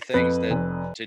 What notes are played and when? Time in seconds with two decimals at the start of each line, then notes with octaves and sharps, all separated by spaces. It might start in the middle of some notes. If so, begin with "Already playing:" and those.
0.14 F2 B4
0.50 F1